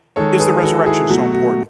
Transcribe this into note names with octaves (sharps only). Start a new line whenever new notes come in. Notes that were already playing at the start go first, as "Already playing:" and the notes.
D#3 G#3 A4 C#5
G#4 B4
F#4 A4
E4 G#4
B2 F#3 A3 F#4
F#4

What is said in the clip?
is the resurrection so important?